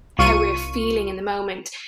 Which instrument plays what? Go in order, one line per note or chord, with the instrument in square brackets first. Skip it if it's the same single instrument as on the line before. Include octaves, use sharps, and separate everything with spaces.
[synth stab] C2 F4 C#6 D#7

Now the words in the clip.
how we're feeling in the moment.